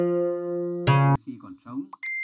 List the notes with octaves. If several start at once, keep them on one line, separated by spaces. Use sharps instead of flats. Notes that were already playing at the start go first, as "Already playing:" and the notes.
Already playing: F3
C#3